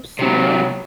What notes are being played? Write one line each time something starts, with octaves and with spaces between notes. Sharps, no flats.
C3 F#3